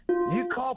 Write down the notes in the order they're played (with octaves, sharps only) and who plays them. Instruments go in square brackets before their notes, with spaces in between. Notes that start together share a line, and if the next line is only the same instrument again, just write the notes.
[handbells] F4